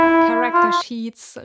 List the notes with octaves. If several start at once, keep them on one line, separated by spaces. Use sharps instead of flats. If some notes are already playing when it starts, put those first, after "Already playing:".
Already playing: E4
F4